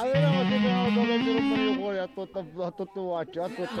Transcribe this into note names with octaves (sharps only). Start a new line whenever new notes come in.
D#3
F#3
G#3
F#3
G#3
A#3
C4
C#4
C4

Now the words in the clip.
Allora se venuto che vi rompono i cuori a tutto a tutto faccio, a tutto